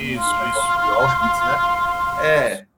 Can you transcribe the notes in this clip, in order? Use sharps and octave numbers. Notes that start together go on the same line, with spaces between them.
F5 C6 F6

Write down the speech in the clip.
isso, de, isso. de Auschwitz, né? É,